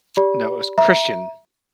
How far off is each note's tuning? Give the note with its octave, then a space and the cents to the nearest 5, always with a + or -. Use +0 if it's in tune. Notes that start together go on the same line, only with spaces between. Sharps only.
G4 +0 D5 -25 B5 -30
E5 +0 A#5 +25